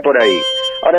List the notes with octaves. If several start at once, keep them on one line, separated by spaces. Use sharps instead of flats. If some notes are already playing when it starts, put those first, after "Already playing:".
C5 G7